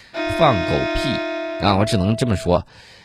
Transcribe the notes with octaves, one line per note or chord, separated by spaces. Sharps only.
D#4 F4 E5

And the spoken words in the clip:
放狗屁啊！我只能这么说。